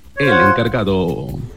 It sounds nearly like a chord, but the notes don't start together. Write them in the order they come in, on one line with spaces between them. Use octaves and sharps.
C#5 C5 F4 F#5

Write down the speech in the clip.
el encargado.